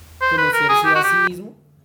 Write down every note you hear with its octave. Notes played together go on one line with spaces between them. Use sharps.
C5
B4
A#4
G#4
G4
F#4
G4